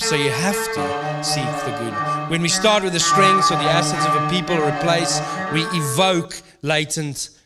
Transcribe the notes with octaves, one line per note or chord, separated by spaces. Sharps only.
A3
A3
C#3
D3
D3
D3
C#3
E3
D3
F#3
E3
D3
E3
D3
C#3
D3
E3
D3
F#3
D3
C#3
D3
C#3
D3
E3
F#3
A3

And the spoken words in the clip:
So you have to seek the good. When we start with the strengths or the assets of a people or a place, we evoke latent